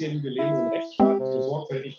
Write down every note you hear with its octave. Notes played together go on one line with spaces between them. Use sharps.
E4
G#3 B3 C4 G4
C3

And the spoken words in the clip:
eben, wir leben im Rechtsstaat, das muss sorgfältig